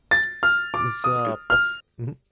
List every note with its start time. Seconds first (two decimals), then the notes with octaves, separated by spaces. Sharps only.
0.11 A6
0.43 F6
0.74 D6
1.04 D#6
1.50 F6